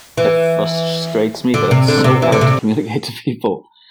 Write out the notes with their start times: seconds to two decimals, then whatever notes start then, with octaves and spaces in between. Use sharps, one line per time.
0.18 E3
1.54 D3
1.71 C3
1.88 D3
2.04 C3
2.22 E3
2.32 D3
2.41 C3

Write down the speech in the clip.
it frustrates me that it's so hard to communicate to people